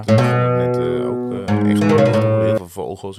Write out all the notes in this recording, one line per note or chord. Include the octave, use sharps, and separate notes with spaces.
A2
B2
G#2
E3
D#3
C#3
B2
A2